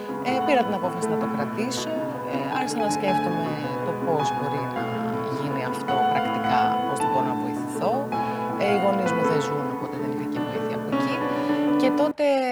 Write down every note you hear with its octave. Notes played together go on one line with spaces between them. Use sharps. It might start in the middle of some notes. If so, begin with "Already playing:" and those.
Already playing: G#3 B3
C#3
A2 F#5
B3
A2
A2
A3
A2
B2
B3
B2
C#3
B3
C#3
D3 G#5
A3
G#5
D3
A3 G#5
B2
B2
B3
G#3
C#3
B2 G#5
B3
B2
A2 F5
A3
A2
C#3
B3
C#3
A2 F#5
B3
F5
A2
A2 F#5
B3
A2
D3 A5
A3
D3
B2
A3
B2
A2 G#5
B3
A2
F#5
A2 F5
B3
A2 B4
C#3 A4
B3
C#3
D3
A3
D3
B2 D4
A3
B2
C#3 C#4
B3
D4
C#3
D3 D4
B3
D3